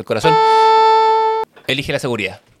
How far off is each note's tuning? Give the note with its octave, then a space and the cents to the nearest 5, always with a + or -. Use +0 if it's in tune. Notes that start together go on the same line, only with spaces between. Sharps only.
A4 +10